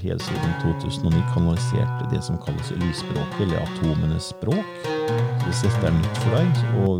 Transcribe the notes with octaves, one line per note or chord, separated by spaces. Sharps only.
F#3
F3
D#3
C#3
B2
B2
C#3
B2
C#3
F3
F#3
F#3
F3
F3
F#3
F#3
F3
D#3
A#2
B2
C#3
B2
A#2
G#2
F#2
G#2
B2
A#2
B2
A#2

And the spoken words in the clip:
helt siden 2009, kanalisert det som kalles lysspråket, eller atomenes språk. Så hvis dette er nytt for deg, og